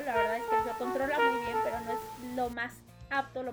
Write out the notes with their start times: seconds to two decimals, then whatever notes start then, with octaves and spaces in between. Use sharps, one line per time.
0.14 A#4
0.49 A4
0.84 F#4
1.18 A#4
1.53 A4
1.88 A4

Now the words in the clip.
La verdad es que lo controla muy bien, pero no es lo más apto, lo